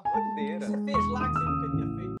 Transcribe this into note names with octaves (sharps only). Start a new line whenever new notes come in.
G#5
G#3 A5
G#3
G#3
E1 C#6
D#2 D#6
E6
C#3 D#6
A1
F#3